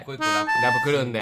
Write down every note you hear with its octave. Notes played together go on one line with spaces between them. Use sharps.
D#4
A5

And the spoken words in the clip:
一個一個ラップにラップくるんで。